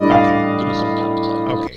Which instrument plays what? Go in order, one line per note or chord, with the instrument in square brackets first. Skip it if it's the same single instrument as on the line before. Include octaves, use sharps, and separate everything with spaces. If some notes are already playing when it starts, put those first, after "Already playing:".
Already playing: [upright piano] A2 G3 D4 [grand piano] D5 D#5
[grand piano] F5